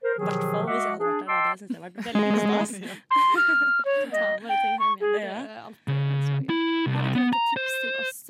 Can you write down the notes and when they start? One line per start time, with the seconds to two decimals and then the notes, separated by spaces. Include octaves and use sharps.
0.03 A#4 C5
0.18 B2 D#3 F3 F#3 G4 G#4
0.67 G#3 F#4 D#5 E5 F#5 D6
0.99 D4 G#4
1.28 D#5 G5 A5 C6 D6 E6
2.15 G#3
3.11 C6
3.37 F6
3.85 C#5
4.12 D#5
4.49 G5
4.79 C#6
5.00 G#4
5.88 C#3
6.49 E4
6.87 C2
7.15 B3
7.33 A#5
7.57 C5